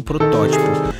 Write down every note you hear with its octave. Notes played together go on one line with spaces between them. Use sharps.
D#3 A4
C3
G#4
G3